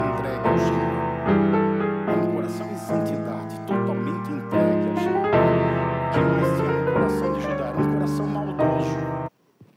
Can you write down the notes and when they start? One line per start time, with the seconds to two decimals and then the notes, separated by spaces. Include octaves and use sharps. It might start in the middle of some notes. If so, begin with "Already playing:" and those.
Already playing: C2 A#2 F#3 G4
0.44 E2 C3 F3 A3
1.26 G2 E3 G3 G#4
1.53 A4
1.80 G#4
2.07 A2 F3 G#3 G#4
2.89 A2 E3 G#3
3.71 A#2 G3
4.52 G#2 F3 G#3
4.97 F4
5.06 F#4
5.15 G4
5.24 G#4
5.33 E2 C3 F3 G#3 A4
6.14 F2 C#3 E3 A#4
6.42 C5
6.59 A4
6.69 A#4
6.87 B4
6.96 D2 D3 G3 A#4
7.23 C5
7.44 D5
7.50 C#5
7.77 D2 D3 G3
8.59 E2 C3 D#3 D#5